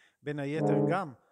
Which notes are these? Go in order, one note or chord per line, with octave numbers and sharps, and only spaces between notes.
G#2 D3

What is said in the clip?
בין היתר גם